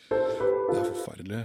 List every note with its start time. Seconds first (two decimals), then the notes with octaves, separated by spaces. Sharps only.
0.11 A4 C5
0.29 C5
0.40 G4 B4
0.68 F4 A4